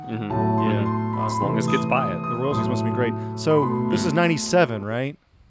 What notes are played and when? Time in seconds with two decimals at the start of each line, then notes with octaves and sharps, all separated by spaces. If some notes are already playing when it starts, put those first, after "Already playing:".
Already playing: D#3 F#5
0.30 A2 F#3 A3 A5
0.58 C6
0.86 C6
1.13 B5
1.22 C6
1.31 B5
1.40 C3 E3 A3 C6
1.68 D#6
1.96 D#6
2.24 D#6
2.44 C6
2.51 A2 F#3 A3 D#6
3.50 B5
3.62 B2 A3 C6